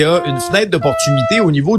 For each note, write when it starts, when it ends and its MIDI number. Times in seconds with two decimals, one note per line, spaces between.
0.11 0.57 65
0.82 1.44 76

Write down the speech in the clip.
y a une fenêtre d'opportunité au niveau